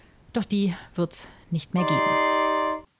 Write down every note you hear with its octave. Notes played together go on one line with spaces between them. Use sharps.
D#4 G4 D5 C6